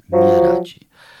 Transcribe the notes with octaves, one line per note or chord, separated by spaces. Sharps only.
F3 F#3